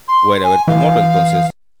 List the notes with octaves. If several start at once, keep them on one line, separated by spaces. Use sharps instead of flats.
C6
G#5
E3 F5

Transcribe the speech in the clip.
Wherever Tomorrow. Entonces,